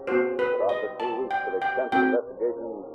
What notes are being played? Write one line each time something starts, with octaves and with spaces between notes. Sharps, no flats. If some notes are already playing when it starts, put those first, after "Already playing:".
B3 F#4 C5
B4
D#5
A5
G5
G5
C4 F#4 G5